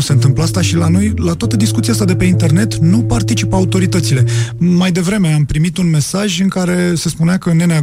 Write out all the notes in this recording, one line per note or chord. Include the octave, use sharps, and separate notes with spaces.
A#2
A2
G2
G2
F2
A2
A2
A#2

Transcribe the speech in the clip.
se întâmplă asta și la noi, la toată discuția asta de pe internet, nu participă autoritățile. Mai devreme am primit un mesaj în care se spunea că Nenea